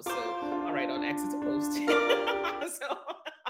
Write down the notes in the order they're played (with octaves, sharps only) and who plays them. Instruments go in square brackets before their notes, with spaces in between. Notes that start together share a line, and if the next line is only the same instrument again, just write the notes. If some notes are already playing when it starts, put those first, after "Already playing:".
[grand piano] F4 [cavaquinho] C5 A#5 D6
[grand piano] D4
F4
D4
D4
[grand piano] F4 [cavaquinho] A#4 D5 A#5 D6
[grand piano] G4
G4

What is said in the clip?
So, all right, on X, it's a post. so,